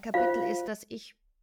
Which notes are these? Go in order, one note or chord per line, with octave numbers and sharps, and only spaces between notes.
F4 C5 F5